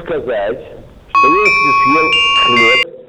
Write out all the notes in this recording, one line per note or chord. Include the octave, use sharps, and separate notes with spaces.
C#6
D7
F7
F7
C7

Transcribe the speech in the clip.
сказать, что если съел хлеб,